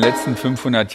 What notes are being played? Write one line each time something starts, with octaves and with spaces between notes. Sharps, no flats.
D#4